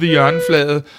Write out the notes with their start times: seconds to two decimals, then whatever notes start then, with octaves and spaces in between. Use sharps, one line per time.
0.08 B4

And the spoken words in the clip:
ved hjørnefladet,